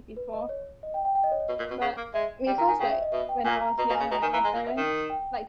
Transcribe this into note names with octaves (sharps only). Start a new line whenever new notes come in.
B4
D#5
C#5
D#5
G5
G5
G5
D#5
C#5
D#5
B2
A#2
B2
C#3
A#3
G#3 E5
G3 G5
D#3 A#5
D#3 G#5
C#3 G5
E5
D#5
B2 E5
G5
A#2 G#5
A#5
B2 A#5
B2
G#5
C#3
B2 A#5
D#3 G#5
E3 A#5
G#3 G#5
A#2
B2 E5
D#3 G5
G5